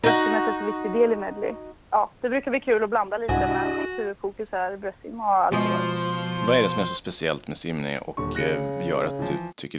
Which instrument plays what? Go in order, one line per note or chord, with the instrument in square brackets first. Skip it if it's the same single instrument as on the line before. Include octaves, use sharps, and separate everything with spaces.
[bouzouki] D#4 F#4
[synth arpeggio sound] C2 G#2 [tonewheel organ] D4 E4 D#5 [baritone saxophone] F#4 [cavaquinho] F#5 G#5
[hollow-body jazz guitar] B2 [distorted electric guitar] F3 [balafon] G#3 F#4 G#5 [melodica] C5 C6
[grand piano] D#1 D3 C#6
[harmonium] C#3 [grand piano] F#6 A#6 C#7
[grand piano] E3 F3